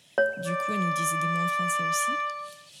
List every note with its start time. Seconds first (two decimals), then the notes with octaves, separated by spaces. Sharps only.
0.18 C#5
0.47 D5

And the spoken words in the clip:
Du coup, elle nous disait des mots en français aussi.